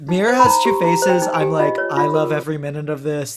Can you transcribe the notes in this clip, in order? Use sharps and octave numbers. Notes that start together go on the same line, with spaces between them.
D#4
C5
B5
D#4 A#5
G4
D#4 A#5
C5
G5
D#4
G#5
G4
F4 D#5
C#5
F4
A#4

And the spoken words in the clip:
Mirror has two faces. I'm like, I love every minute of this.